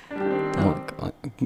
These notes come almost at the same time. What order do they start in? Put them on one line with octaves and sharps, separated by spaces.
D4 G3 G4 D#3 C4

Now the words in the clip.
Вот. Так, А,